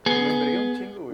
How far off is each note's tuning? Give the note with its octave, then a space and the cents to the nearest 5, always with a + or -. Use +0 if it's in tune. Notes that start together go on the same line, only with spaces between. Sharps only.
B3 +0 G#4 +20